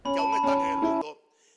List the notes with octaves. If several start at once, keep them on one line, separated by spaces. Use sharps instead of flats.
C#4 B5
A5
B5
C#4
E4